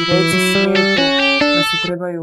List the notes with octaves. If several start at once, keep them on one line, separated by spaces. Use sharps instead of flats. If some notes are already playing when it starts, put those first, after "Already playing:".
Already playing: E4
E3
F#3
G3
A4
C#4 F#4
G4
D4 A4